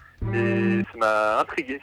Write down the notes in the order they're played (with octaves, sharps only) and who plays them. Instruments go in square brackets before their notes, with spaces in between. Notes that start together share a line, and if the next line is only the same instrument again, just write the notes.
[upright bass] A2 [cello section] G3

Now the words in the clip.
Et ça m'a intrigué.